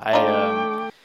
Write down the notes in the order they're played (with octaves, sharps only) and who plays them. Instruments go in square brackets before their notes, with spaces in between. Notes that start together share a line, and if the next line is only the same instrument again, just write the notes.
[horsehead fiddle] A3 G5 [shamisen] D4 D#4 F4 [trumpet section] C#5 D6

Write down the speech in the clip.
I um